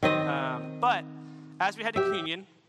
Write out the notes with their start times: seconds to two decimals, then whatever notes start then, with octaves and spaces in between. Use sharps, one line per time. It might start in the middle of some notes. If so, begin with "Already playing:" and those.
0.03 D#3 C4 D#5
1.96 G4 E5